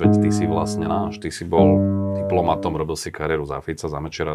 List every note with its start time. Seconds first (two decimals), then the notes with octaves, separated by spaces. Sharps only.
0.04 G#2
1.58 G2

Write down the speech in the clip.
ty si vlastne náš, ty si bol diplomatom, robil si kariéru za Fica, za Mečera